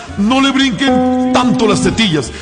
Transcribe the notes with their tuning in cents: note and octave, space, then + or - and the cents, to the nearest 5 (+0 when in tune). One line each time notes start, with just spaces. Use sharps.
B3 +45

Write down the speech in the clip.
no le brinquen tanto las tetillas.